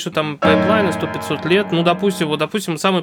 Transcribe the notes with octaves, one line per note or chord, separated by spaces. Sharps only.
F#2 A2 D#3 D#4 C#5 E6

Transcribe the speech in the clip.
что там пайплайны 100-500 лет. Ну, допустим, вот, допустим, самый